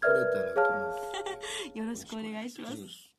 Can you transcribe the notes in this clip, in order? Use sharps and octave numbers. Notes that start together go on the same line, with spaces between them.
A#4 B4 D5 E5 F6 G#6
G#4 C#5 F5 A5 F6